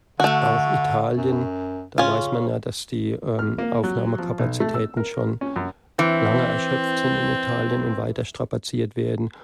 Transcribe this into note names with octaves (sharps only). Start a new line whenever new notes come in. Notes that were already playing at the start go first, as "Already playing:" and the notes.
D3 A3 F#4
F#2
C#3 C#4 F4
F6
A#3
F#3
F3
B1
A3
E6
A#4
C#4
F#2
E3 C4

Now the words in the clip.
auch Italien. Da weiß man ja, dass die ähm, Aufnahmekapazitäten schon lange erschöpft sind in Italien und weiter strapaziert werden.